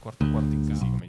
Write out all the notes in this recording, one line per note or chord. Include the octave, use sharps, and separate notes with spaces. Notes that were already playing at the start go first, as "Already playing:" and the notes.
D2
B1